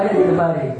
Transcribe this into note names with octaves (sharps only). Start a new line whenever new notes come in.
D4 F#4 D5